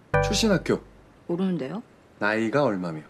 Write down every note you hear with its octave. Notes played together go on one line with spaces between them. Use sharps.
G1 B4 D5 G5